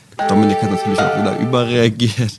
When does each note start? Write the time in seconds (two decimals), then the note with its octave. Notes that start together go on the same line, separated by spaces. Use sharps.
0.19 G#3 G4 A4 G5
0.98 D#5 F5 F#5